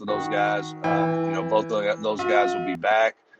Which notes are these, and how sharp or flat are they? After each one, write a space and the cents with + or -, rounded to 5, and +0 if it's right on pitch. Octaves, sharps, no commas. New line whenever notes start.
D#3 +15 F#4 -10
E3 +0 G5 +40
F4 +40 E5 -25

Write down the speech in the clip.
of those guys. Um, you know, both of those guys will be back